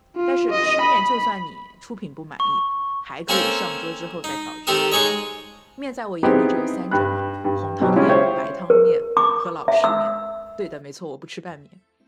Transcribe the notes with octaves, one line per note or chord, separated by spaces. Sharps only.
F4
D#5
B5
C#6
A#3 C4 C#4 A4 A#4 C5
D#4
D#3 C4 G4 A4 A#4 D#6
G#3 D#4 G#4 C#5 D#5
B3 C4 D#4 E4 G4 G#4
G2 B5 F#6
G2
B2 F#3 G3 B3 C4
C#3 G#3 C#4 E4 F4 G4
C5 C#5 E5 G5
A#4
D6
E5
E6